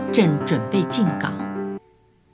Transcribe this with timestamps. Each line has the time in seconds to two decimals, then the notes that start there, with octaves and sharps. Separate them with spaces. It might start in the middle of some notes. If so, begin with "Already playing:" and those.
Already playing: G2 C4
0.08 G3
0.24 G2
0.41 C3
0.57 C4
0.74 C3
0.90 C3
1.06 G2
1.22 G2
1.39 G2
1.55 G3